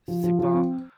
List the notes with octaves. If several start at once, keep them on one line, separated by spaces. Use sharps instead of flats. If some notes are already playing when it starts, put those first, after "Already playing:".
F3
F3
F3
C4